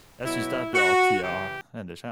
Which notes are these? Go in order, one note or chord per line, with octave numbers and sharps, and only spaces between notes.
B2 F#3 E4
F#4
C#3 E3 G4